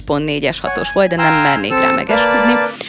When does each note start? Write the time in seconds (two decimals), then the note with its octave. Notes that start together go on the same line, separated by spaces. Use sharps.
0.66 C#5 F#5 G#5
0.85 G#5
1.18 F5 G5 G#5 A#5 C6 E6
1.70 C4 A4 E6
2.09 A#3 B4 D5 A5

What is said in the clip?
pont 4-es 6-os volt, de nem mernék rá megesküdni,